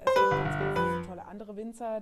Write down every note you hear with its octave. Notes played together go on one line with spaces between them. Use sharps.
C5
G3 B4
G1
G1
G3
F2 B4